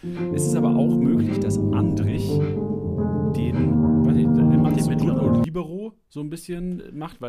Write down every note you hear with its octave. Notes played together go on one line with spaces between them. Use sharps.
F3
F3
D3
A#3
A#3
A#3
F3
A#3
G#2
G3
G#1
G#2
G#1
G#2
G#2
G3
D3
D3
G#3
G#3
F1
G#3
D3
G#3
F1
D#2
A#3
D#2
D#2
F1
A#3
D#3
A#1
G#3
G#3
G#3
C4
A#2